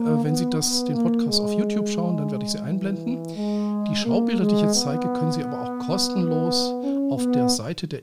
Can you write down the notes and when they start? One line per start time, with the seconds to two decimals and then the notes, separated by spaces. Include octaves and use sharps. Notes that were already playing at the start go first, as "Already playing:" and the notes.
Already playing: A#3
0.25 B3
0.59 B3
0.94 A#3
1.28 G#3
2.66 E3
3.36 G#3
4.05 A#3
4.40 G#3
4.74 B3
6.83 C#4
7.17 B3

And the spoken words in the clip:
Äh, wenn Sie das, den Podcast auf YouTube schauen, dann werde ich sie einblenden. Die Schaubilder, die ich jetzt zeige, können Sie aber auch kostenlos auf der Seite der